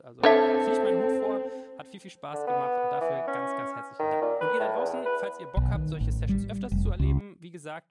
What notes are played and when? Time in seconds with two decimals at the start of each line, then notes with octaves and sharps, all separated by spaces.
0.23 C4 D4 A4 C#5 E5
2.33 D3
2.47 B3
3.00 E3
3.27 C#4
3.99 D#3
4.21 A#2
4.41 B4
4.60 A2
4.76 E2
5.05 B4
5.57 B1
5.74 D#3
6.01 A1
6.29 G3
6.72 F1
7.00 C#2